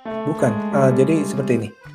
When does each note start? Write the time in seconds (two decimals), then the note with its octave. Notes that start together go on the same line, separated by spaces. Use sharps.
0.05 A3
0.40 G#3
0.72 G3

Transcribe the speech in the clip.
Bukan. Ah, jadi seperti ini.